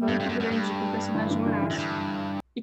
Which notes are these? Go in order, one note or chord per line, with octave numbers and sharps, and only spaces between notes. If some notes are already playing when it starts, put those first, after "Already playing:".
Already playing: G3 A3
G2
G2
F#2
F#2
G2
D3 E3
D3 E3
D3 E3
D3 E3
F#2
G2